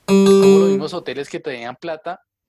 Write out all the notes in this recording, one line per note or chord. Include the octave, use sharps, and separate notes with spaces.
G3
G4
G3